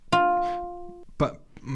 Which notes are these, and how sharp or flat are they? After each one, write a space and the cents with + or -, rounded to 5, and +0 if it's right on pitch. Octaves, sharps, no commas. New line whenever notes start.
F4 +10